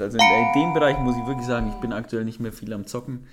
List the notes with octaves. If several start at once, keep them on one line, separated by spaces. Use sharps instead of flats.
F5 F#5 A#5 B5 C#7 D7